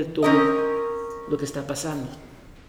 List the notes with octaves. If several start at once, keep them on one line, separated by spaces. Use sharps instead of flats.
C4 C#4 A#4 D#5